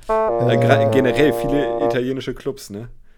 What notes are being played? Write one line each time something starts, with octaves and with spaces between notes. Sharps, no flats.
A3
A#2
C#3
C#3
A2
A#2
A#2